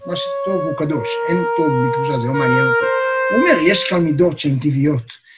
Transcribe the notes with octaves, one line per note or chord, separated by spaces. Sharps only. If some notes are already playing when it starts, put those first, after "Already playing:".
Already playing: C#5
A#4
A#4
C5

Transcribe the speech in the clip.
מה שטוב הוא קדוש, אין טוב בלי קדושה, זה לא מעניין אותו. הוא אומר, יש כאן מידות שהן טבעיות,